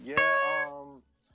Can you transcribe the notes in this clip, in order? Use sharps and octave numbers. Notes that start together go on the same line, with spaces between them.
C#5